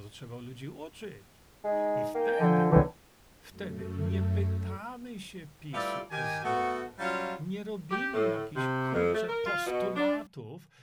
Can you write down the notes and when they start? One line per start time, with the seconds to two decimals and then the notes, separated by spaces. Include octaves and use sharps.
1.64 G#3 D#4
2.14 A#3 G5 G#5
2.40 D3 F3
2.72 C2 D3 E3 B4 C#5 G5 G#5
3.49 F#2 A3
5.73 G3 A3 E4 F4 B4 D5
6.11 D#3 G4 G#5
6.43 A3 B3 F#4
6.98 F#3 G3 C#4 F4
7.91 G4
8.13 A2
8.55 C3
8.93 F2
9.13 A3
9.29 A#4
9.46 F4
9.66 B2
9.95 D4